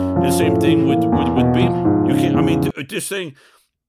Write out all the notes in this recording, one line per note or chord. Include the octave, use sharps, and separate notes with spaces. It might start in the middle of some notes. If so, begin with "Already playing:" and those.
Already playing: F#2
F3
A2
E3
A#3
E2
B2
F3
G#2
C#3
E2